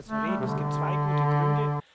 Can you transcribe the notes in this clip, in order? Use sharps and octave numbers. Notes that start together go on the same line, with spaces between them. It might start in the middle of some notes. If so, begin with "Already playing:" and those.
A3
G3
C3
D3